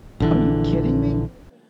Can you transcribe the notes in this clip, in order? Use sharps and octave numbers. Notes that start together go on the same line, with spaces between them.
A#1 D3 E3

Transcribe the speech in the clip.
Are you kidding me?